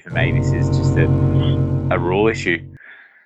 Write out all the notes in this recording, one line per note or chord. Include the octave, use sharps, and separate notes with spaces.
F#1 C3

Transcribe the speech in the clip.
for me. This is just a, a rule issue.